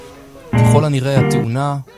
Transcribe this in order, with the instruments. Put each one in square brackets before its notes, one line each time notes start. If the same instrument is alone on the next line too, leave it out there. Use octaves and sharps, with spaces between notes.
[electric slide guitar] A#2 G#3 D4
D3 G3 A#3 F4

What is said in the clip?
ככל הנראה התאונה